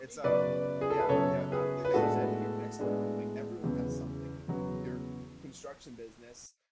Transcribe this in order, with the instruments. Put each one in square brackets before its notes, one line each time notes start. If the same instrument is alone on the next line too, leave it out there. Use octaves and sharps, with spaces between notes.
[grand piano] F#2 C#3 F#3 B3 F#4 [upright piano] B4 D5
[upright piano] G#4
A4
B4
[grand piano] F#2 C#3 F#3 B3 F#4 [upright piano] A4 C#5
[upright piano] G#4 B4
B4
[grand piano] A2 G#3 B3 D4 [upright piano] F#4 A4
[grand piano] A2 G#3 B3 D4
E2 C#3 F#3 B3
E2 C#3 F#3 B3